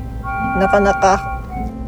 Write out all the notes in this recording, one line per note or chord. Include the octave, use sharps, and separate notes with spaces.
G5 C#6 F6
F#5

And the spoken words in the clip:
なかなか